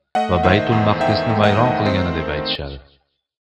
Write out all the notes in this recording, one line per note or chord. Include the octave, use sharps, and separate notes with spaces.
A3 D#5 F#5
D#3 C5 E5
E2
D#4 E5 G5
A3
D#5 F#5
D#3
C4 C5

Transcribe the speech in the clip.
va baytul maqdisni vayron qilgani deb aytishadi.